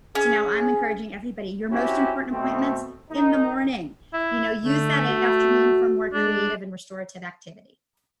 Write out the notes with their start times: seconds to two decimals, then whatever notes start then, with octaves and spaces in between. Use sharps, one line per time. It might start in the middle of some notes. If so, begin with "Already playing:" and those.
0.15 C#4 G#4
1.71 C4 C#4 E4 F#4 G4
2.31 B2 A3 C4
3.11 D#2 D#4
4.13 E4
4.64 D3 A3
5.09 F#4
6.13 G#3 D4